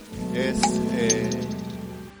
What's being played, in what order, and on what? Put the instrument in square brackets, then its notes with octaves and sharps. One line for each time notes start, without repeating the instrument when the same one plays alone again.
[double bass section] D#2 B2 F#3 G#3 A3